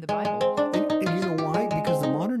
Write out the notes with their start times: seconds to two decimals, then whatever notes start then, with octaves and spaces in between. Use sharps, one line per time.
0.09 G#3
0.25 G#3
0.41 C4
0.57 D4
0.73 D#4
0.90 D#4
1.06 F4
1.22 F4
1.38 G4
1.54 G#3
1.71 G#3
1.87 C4
2.03 D#4